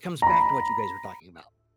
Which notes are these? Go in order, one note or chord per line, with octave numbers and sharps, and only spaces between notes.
A#5 B5